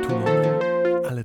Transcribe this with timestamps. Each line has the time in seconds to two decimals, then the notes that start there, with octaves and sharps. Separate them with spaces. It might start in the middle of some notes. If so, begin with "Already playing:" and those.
Already playing: A#3 C#4 D#4 F#4
0.09 F3
0.26 D#3 A4
0.43 F3
0.61 C5
0.85 F4